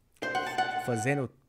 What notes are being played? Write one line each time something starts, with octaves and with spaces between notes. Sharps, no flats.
C5
F#5
A5
F#5